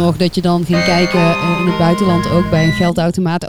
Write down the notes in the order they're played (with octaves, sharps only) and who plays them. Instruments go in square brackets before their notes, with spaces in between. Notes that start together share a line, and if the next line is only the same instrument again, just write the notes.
[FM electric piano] F2 [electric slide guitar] G3 C5 G5 [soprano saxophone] D#5 [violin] C7 C#7
[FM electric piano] G4 A5 [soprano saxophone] C6 [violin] D#6
[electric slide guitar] G#3 [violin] A#4
[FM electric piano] G#1 G#6
[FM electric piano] B1 [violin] B6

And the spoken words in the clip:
nog dat je dan ging kijken eh, in het buitenland ook bij een geldautomaat.